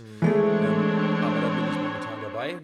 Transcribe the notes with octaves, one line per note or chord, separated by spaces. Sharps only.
E3 G#3 A3 C4 D4 C#5